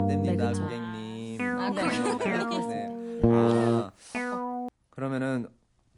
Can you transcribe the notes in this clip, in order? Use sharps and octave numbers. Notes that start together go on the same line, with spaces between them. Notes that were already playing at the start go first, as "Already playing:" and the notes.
Already playing: G2 A#3
B3
B3
G3
A#3
A#2
B3